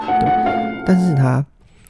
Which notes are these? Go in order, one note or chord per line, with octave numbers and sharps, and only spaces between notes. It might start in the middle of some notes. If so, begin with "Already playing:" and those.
Already playing: A5
F#5
F#5
F5